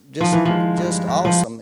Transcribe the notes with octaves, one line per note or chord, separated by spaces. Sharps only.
D#3 F3
E3
F3 G#3
G2
G2
F3